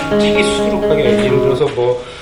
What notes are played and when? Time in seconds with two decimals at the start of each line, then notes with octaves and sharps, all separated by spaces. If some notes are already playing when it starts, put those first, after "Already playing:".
Already playing: D#3 C#4
0.11 G#3
0.35 C#4
0.58 G#3
0.82 G#3
1.05 G#3
1.28 B2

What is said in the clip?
책이 수두룩하게 예를 들어서 뭐